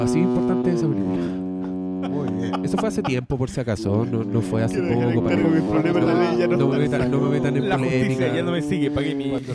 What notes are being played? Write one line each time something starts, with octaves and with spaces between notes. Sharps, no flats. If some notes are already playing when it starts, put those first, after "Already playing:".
Already playing: B2
B2
A#2
A2
G2
F#2
F2
F#2
A2
G#2
G2
F#2
G2
F#2
E2
F2
F#2
G2
F#2
G#2
G#2
G#2
A2
A#2
C3
B2
C3
D3
C#3